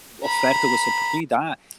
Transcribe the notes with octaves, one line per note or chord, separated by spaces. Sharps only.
A#5 B5